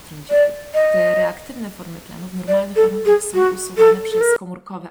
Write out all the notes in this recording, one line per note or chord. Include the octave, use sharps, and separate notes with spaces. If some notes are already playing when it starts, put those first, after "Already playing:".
D5
D#5
D5
A4
G#4
F#4
A4
A4
A#4